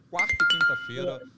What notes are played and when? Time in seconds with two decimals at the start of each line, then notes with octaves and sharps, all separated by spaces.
0.19 C7
0.29 C7
0.40 F6
0.50 F#7
0.61 F6